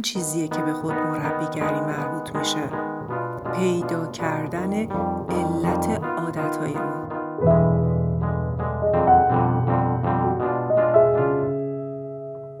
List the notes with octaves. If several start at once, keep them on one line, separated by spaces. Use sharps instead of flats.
D#3 B3 D#4
D#3 B3 D#4
D#3 B3 D#4
D#3 B3 D#4
D#3 G#3 B3
D#3 G#3 B3
D#3 G#3 B3
D#3 G#3 B3
B2 G#3 B3 D4 F4
B2 G#3 B3 D4 F4
B2 G#3 B3 D4 F4
B2 G#3 B3 D4 F4
F2 D#3 G3
F2 D#3 G3
F2 D#3 G3
F2 D#3 G3
D#3 B3 F4
D#3 B3 F4
D#3 B3 F4
D#3 B3 F4
G2 D3 G#3
G2 D3 G#3
G2 D3 G#3
G2 D3 G#3
F2 D3 G3 C4
F2 D3 G3 C4
F2 D3 G3 C4
F2 D3 G3 C4
B2 G#3 D4 F4
B2 G#3 D4 F4
B2 G#3 D4 F4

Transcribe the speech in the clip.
چیزیه که به خود مربیگری مربوط میشه. پیدا کردن علت عادتهای ما.